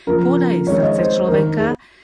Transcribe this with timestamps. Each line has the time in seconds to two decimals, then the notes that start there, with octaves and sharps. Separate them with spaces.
0.07 C#3 F3 A#3 A#4
0.67 D#3 G#3 C4 C#5
0.82 D#5
0.98 C5
1.27 D#3 A#3 A#4
1.59 G#4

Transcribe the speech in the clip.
Pôda je srdce človeka,